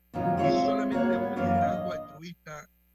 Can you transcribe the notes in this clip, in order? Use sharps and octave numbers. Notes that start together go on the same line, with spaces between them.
F2 A#2 D#3 F3 F#3 D#4
G#3 C4 F4 C#5 D5 E5
A#3 F#4 C#5 F#5
B3
F#2 E3 A#3 D4 C#5 F5
D#5